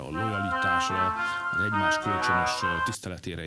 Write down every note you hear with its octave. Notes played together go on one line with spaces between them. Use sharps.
C4
F5
C4
A3
F4
F6
D#4
F#3
B2
C5
C5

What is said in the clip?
a lojalitásra, az egymás kölcsönös tiszteletére